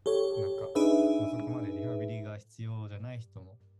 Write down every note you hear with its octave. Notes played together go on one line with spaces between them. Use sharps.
G4 A4 C#5
D4 D#4 G#4 B4 E5